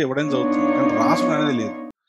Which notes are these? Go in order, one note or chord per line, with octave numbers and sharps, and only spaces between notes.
B3 D4 D#4 F4 C#5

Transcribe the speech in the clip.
ఎవడైనా చదువుతున్నాడు కానీ రాసుడు అనేది లేదు.